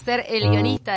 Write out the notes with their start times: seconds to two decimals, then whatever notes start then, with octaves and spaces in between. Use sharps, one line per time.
0.42 G#2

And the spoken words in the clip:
ser el guionista